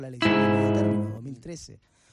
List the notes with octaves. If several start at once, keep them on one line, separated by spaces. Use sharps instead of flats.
G#2 E4